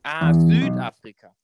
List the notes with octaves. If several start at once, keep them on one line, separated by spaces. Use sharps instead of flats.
E2
B1